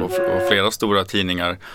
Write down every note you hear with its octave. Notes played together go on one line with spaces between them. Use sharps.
F4 F#4 C#5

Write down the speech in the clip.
och, och flera stora tidningar